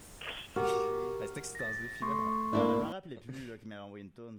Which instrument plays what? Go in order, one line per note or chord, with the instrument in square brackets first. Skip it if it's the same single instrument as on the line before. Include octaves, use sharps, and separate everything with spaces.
[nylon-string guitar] F#4 [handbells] G4 A#4
[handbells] A6 A#6
A3 C6 C#6
[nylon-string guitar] A#3 D4 E4